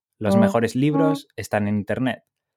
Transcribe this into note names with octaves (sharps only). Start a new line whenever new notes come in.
G3
C#4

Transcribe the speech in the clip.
Los mejores libros están en Internet.